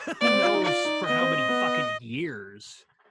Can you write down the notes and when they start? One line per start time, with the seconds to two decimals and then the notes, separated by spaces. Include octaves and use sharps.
0.22 B3 D5
0.33 C4
0.44 F4
0.54 D#4
0.64 F4 D5
0.85 D#4
1.07 B3 D#5
1.21 C4
1.35 C4
1.49 B3